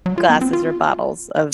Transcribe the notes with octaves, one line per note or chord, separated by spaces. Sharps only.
F#3
F4
B3
C4
F4